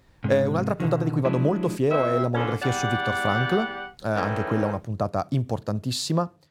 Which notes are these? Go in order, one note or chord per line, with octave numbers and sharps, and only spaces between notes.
G#2 C3 G#3
B2 D3 D#3
F3 F#3 G#3 D4 E4
F2 A#2 C4 E5
D3 D#3 F3 C#4 D4 A4
E2 G3 G4 D5 F#5
D#3 E3 G3 A3 C#4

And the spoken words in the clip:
Eh, un'altra puntata di cui vado molto fiero è la monografia su Viktor Frankl, eh, anche quella una puntata importantissima,